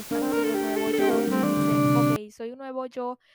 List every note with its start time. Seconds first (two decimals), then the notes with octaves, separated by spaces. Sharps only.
0.11 A#3 D4
0.22 C4
0.32 A#4
0.43 A4
0.54 G4
0.76 A4
0.87 D4
0.93 A4
0.98 C4 G4
1.10 A3 A#3
1.28 G3 C4
1.43 E3 D4
1.57 D3
1.71 C3
1.86 C3